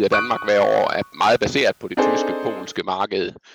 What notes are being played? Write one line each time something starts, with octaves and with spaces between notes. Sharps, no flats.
C#6 D#6 F#6 D7
C4 D4 D#4 G#4 A4 C5